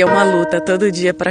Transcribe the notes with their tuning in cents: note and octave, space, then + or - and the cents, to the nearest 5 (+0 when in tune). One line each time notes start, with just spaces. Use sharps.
D#4 +0 A#4 +35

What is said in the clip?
é uma luta todo dia para